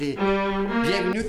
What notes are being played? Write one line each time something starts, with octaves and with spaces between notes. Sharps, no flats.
G3
A#3